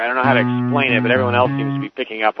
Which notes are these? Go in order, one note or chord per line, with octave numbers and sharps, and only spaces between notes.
B2
B2
G#2
C#3